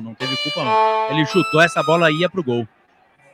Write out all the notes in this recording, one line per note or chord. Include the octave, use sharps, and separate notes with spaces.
D5
A3
E6
D#6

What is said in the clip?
Não teve culpa, não. Ele chutou, essa bola ia pro gol.